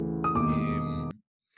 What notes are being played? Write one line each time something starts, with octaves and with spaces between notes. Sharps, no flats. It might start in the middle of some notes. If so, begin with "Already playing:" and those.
Already playing: D2 C#3 E3
D#6
E1 D#2 D#3 D6